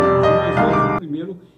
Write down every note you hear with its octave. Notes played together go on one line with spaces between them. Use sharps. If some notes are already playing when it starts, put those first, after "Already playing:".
Already playing: F1 F2 C3 G3 D5
D#5
C2 C3 D#3 G#3 F5
D6